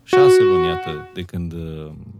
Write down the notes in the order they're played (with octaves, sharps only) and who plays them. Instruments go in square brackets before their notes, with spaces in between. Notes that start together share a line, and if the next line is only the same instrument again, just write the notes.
[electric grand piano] F#4